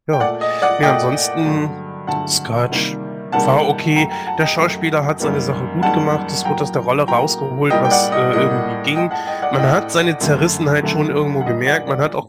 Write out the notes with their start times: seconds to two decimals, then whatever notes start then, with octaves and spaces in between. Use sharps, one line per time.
0.13 G5
0.20 A3 D5 F#5
0.24 A#2
0.41 D#5
0.62 D5 F#5
0.83 A#2 A3 D#5 G5
1.45 G2 D3 F#3 A3
2.07 G2 D3 F#3 A3 F#5 A5
2.70 C3 D#3 G3 A#3
3.32 C3 D#3 G3 A#3 F#5 A5
3.96 F#2 F#3 A3 G5 A#5
4.11 G5 A#5
4.27 F#5 A5
4.42 D#5 G5
4.57 F#2 F#3 A3
5.20 F#2 D#3 G3 A#3
5.83 F#2 D#3 G3 A#3 F#5 A5
6.45 A2 F#3 A#3 G5 A#5
7.08 A2 F#3 A#3 G5 A#5
7.70 A2 G3 A#3 D#5 G5
7.85 G5
7.91 D5 F#5
8.12 D#5
8.33 A2 G3 A#3 D#5
8.95 A2 A3 D#5 G5
9.11 F#5 A5
9.27 D#5 G5
9.42 D5 F#5
9.58 A2 A3 D#5 G5
10.21 F#2 D3 A3
10.83 F#2 D3 A3
11.41 F#5
11.45 A#2 G3 A#3 D#5
11.67 D5 F#5
11.87 D5